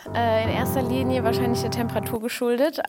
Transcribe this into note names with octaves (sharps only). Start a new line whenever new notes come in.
G1
F2 C3 G3
G1
C3 G3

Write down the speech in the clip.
Äh, in erster Linie wahrscheinlich der Temperatur geschuldet.